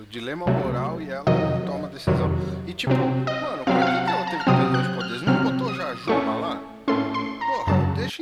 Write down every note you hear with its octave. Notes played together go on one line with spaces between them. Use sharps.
C#2 C3 F#3 A3
F2 C3 D#3 F#3 D#5
F2 C3 D#3 F#3
C3 F#3 C4
D#5
C3 F#3 C4 F5
F5
F#5
A5
A#5
F6
C3 F#3 C4 D#6
F#6
F6
C3 F#3 C4 F6
D#6
A2 A3 C#4 C#6
A2 A3 C#4 C6
C6
A#5
F#2 C#3 F#3 A5